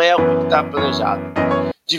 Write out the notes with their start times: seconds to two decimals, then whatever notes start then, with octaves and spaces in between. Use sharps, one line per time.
0.17 F#2 E3 B3 B4
0.77 F#2 E3 B3 C#5
1.36 F#2 E3 B3 D#5
1.51 C#5